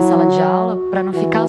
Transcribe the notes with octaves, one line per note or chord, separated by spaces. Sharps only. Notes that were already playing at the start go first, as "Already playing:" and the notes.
Already playing: F#3 E4
F#4
E3 F#4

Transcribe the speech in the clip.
sala de aula, para não ficar